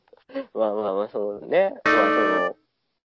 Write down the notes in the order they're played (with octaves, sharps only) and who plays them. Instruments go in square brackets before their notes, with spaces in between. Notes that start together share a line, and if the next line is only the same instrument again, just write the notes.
[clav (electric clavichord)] A3 D#4 [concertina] D5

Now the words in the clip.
まあまあまあ、そのね、まあその、